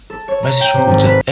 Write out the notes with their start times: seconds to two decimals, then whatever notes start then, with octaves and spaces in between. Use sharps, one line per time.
0.10 A4
0.28 C#5
0.43 A#5
0.60 G5
0.74 C3
0.88 G#1
1.06 B4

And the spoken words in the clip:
Mas escute, é